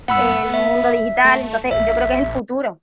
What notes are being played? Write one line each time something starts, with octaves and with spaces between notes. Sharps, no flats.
B3 F#5 B5 E6
E5
A3
A#1 E5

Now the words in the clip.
el mundo digital, entonces yo creo que es el futuro.